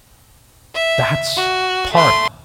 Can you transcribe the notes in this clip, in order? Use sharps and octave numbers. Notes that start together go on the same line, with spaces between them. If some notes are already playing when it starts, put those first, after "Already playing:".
E5
F#4
A3 C6